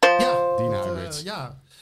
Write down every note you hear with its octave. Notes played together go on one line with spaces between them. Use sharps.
F3 C5